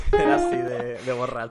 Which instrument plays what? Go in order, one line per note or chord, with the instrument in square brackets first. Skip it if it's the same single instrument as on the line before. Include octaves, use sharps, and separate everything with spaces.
[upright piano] G#4
D#4
F4